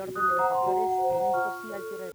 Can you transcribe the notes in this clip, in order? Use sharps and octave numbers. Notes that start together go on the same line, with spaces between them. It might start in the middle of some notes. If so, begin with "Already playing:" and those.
Already playing: F#4
D#6 F#6
C5
F#5 A#5
C6
F#4 F#5 A#5
F#5 A#5
C5
F#5 A#5
F4 C#6 F6
A4 C#5